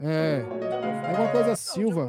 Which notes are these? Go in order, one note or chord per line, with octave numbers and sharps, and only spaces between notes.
A#2 F#3 C#5
A#2 F#3 C#5
D#5
F#5
C#3 G#3 F5
F5
C#3 G#3 D#5
C#5
D#5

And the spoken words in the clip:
É. Ah, o Jungle Fight. É alguma coisa Não, Silva.